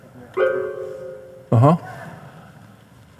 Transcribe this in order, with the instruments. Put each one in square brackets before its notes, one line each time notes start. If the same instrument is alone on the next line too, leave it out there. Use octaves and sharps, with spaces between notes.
[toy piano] F#4 G#4 A4 C5 C#5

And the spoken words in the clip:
Uh huh.